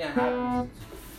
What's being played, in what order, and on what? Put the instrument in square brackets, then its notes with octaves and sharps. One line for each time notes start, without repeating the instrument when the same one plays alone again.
[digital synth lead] B3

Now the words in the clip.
it happens. It's,